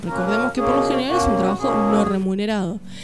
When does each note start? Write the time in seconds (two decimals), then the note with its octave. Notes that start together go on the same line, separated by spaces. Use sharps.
0.07 B2 A#3 C#4 A#4
0.16 B4
0.27 A#4
0.57 B2 A#3 C#4 G#4
1.08 B2 A#3 C#4 F#4
1.41 F#4
1.59 B2 A#3 C#4 G#4
1.87 E4
1.95 F#4
2.02 G#4